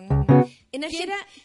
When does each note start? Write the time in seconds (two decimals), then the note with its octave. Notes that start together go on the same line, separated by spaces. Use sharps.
0.10 C#2
0.29 C#3 B3 F#4